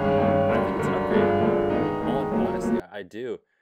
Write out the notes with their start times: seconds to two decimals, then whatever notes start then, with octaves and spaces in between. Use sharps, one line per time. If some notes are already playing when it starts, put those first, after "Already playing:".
Already playing: G2 D#3 G#3 C#4
0.18 G2 D#3 G#3 C#4
0.49 F#2 D3 G3
0.79 F#2 D3 G3
1.10 G2 D3 F3 G#3
1.41 G2 D3 F3 G#3
1.70 D#3 G#3 B3 D#4
2.01 D#3 G#3 B3 D#4
2.32 A#2 F#3 A#3
2.62 A#2 F#3 A#3